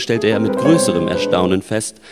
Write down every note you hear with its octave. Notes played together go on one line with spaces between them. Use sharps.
A3 G#4
C4 A#4
G3 B4
C5
G3 C#5
C5
B2
G#3
D4 B4
F#3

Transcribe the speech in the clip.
stellte er mit größerem Erstaunen fest,